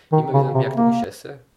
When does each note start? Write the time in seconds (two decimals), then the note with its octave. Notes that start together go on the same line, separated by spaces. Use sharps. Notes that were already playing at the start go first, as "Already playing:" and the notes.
0.12 D#3
0.34 C#3
0.55 C3
0.76 A#3